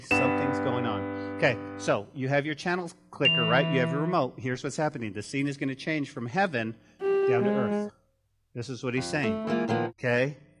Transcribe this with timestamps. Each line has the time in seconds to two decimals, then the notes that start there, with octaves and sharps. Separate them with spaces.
0.11 G2 B3 E7
3.25 E3 F7
7.01 G4
7.40 G#3
8.97 F2
9.23 A3
9.47 E3 G#3 A#3 F4
9.68 A#2 D#3 F3 A#3 B3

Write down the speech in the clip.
something's going on. Okay, so you have your channel clicker, right? You have your remote. Here's what's happening. The scene is going to change from heaven down to earth. This is what he's saying. Okay?